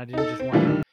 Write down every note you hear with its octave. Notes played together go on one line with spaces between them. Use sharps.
D#4 A4
C4
A#2 D3 E3 F3 G3 A3
D3 D#3 G3